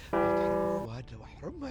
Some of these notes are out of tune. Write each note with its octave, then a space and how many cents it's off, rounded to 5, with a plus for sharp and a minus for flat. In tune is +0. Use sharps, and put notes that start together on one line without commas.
E3 +35 G3 +0